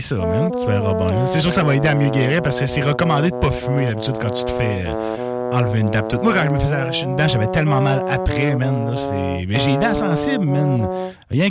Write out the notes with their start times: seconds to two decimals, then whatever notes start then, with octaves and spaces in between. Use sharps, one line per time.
0.19 A3
0.49 B3
0.81 A3
1.11 F#3
1.43 B2
1.74 A2
2.36 B2
2.68 B2
2.99 B2
3.30 B2
3.61 B2
3.92 A2
4.23 B2
4.85 A2
5.17 B2
5.79 A2
6.11 B2
6.41 C#3
6.73 E3
7.04 F#3
7.66 G3
7.97 F#3
8.28 D3
8.60 C#3
8.91 C#3
9.54 C#3
9.85 D3
10.47 F#3
10.78 F#3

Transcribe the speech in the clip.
ça, man. Tu verras bien. C'est sûr que ça va aider à mieux guérir parce que c'est recommandé de pas fumer d'habitude quand tu te fais enlever une dent. Tout. Moi, quand je me faisais arracher une dent, j'avais tellement mal après, man. Là, c'est... Mais j'ai les dents sensibles, man. Rien